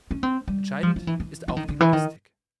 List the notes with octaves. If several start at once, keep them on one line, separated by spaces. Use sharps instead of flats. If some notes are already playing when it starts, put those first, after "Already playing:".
C#4
C4
G3
F3
F3
E3
E3
E3
D#3
D3
E3
D#3